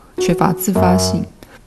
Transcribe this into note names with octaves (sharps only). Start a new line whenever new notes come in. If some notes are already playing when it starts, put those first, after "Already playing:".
F#4
F#2